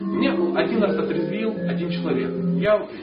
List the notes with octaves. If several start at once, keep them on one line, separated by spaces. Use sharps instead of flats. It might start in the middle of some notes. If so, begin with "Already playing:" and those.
Already playing: G3 E4
E4
C#4 F4
G4
G3 G#4
A#4
G#4
C#4 C5
F3 C5
G#4
C4
G4
G#4
G4
F3